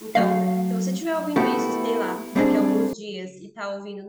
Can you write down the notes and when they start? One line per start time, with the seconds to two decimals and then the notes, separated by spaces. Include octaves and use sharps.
0.15 F#3 A3 F5
1.36 A3 B3 E4 F#4 G4 A4
2.36 G3 C4 D4 G#4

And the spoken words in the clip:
Então, se você estiver ouvindo isso, sei lá, daqui a alguns dias e tá ouvindo,